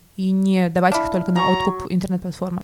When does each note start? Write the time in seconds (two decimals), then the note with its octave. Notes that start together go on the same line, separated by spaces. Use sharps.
0.92 D4 E4 F5
1.36 F#3 A#5 C#6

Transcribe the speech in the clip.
И не давать их только на откуп интернет-платформы.